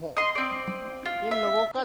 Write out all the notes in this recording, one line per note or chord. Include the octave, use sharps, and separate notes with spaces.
D#5 C6
C4 D5
F4
E5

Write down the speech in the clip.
हों, इन लोगों का